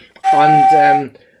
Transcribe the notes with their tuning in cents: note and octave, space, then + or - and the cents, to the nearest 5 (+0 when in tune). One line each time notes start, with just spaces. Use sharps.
G5 -25